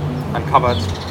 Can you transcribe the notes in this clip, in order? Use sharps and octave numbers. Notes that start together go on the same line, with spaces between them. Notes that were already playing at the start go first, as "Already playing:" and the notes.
Already playing: F#2 D3
B3
G#3
D#3
D#3
F#2 D3 A#3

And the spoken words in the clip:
Uncovered